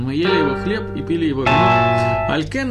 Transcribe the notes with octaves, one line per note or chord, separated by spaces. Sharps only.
G3 G4 A#4
A#2 F#3 C#5 E5 G#5 A5